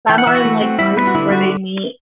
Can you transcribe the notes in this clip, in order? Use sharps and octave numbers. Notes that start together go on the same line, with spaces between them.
E3 G5
F#5
E3 E5
F#4 F#5
A3
C4
G3 E4 E5
G3 B3 B4
F#4
D3 E4
G3 F#4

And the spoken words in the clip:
Some are in like groups where they meet